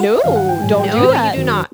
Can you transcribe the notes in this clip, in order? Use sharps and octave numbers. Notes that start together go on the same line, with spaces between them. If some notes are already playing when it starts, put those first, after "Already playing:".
Already playing: F#5
E5
G2 D#3 F#3 F5
F#5
G5
A2 E3 G#5
G5
A2 E3
F#2 D#3 F#3